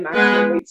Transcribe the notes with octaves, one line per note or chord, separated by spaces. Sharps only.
G#3 B3 G#4 B4